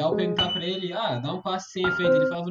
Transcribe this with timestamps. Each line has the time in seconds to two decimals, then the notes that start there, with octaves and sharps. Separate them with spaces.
0.12 G#3
0.39 F#7
1.84 F6
2.04 C4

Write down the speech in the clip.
ao perguntar para ele, ah, dá um passe sem efeito, ele falava,